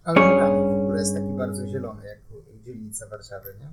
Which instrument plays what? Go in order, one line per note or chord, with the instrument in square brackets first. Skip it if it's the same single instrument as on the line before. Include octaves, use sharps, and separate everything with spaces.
[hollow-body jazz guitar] G2 C#4 G#4 C#5